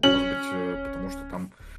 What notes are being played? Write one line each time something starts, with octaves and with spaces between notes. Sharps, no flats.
C#4 F#7